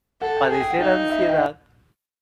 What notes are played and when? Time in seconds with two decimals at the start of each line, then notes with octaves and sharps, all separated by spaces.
0.21 A4 F#5
0.36 G5
0.51 G#4 G#5
0.61 G5
0.70 F#5
0.80 D#4 F5
1.10 E5
1.19 D#5
1.29 G5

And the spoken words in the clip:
padecer ansiedad